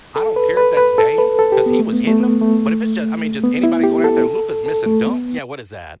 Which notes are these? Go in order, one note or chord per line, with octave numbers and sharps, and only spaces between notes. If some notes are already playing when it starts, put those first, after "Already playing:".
A4
B4
B4
B4
A4
B4
A4
G4
B3
A3
B3
A3
B3
A3
B3
E4
G4
A4
A4
A3
B3